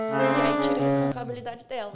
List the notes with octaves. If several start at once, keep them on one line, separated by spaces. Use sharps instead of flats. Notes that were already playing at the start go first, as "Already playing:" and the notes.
Already playing: A3
C#3
C4 C5
D4
C#3
C#3